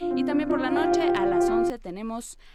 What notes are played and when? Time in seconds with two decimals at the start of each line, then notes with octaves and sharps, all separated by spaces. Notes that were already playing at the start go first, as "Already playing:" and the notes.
Already playing: D4 F4
0.11 C4
0.30 D4
0.50 D#4
0.69 F4
0.76 G4
0.84 F4
0.92 G4
1.00 F4
1.08 G4
1.15 F4
1.24 G4
1.31 F4
1.40 G4
1.48 F4